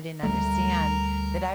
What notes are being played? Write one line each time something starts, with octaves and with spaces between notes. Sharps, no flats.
D2 G3 A3 A#4